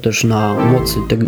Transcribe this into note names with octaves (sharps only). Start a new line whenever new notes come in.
C5
D#3 C4 E4 G4 A4
A1 C6